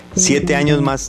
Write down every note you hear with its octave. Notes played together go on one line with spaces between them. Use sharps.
F#3
F3
D#3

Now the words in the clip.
Siete años más